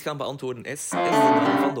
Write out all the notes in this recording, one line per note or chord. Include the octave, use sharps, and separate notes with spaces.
F2 F4
C#3 A3 D4
G3